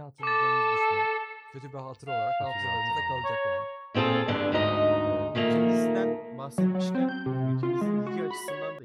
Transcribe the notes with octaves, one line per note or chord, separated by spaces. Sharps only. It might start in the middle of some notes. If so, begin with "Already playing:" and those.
A4 D6 A6
F5
A#5
C#5
A#2 C4 F4 G#4 A4
E2 G2 D3
D2 G#2 D#4 D#5
A#2 D#3 A3 A#3
F#3
F#3
C4
G6
C3
F4
G#3
F#4
B5
C#5